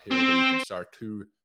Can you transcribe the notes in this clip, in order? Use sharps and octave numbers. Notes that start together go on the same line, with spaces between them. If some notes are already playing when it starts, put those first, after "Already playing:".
C4